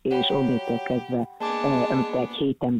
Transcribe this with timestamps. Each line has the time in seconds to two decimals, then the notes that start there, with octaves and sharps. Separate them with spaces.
0.11 F#3 G4 F#5 G5 B5
1.40 G#3 A#3 B3 D4 G#5 A5 D6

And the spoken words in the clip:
és onnétől kezdve egy héten